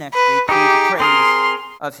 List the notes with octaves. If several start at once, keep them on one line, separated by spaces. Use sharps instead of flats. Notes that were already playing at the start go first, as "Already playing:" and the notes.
B4
D#4 G4 G#4
C4 G#4 A#4 C6